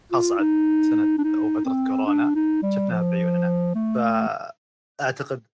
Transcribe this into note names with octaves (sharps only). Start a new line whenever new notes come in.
F4
D#4
D4
D#4
C4
D4
D#4
G3
F3
A3